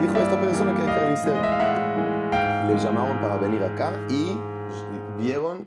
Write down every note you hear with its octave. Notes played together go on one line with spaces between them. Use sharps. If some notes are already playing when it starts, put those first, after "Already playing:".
Already playing: G2 E3 G3 A#3
G2 D5 E5
E3 G3 A#3
A2 D#5 F5
E3 G#3
D#5
E5
F5
A2 E5 F#5
E3 G#3
G#2 F5 G5
E3 G#3
G#2